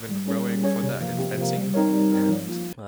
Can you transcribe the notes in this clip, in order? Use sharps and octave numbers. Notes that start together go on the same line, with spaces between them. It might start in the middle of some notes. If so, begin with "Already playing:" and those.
G3
C#4 G#4 C#5
G3
C#4 G#4 C#5
C3
F3 A#3
C3
F3 A#3
G3
C4 D#4 A#4 C#5
G3
C4 D#4 A#4 C#5
F3
A#3 F4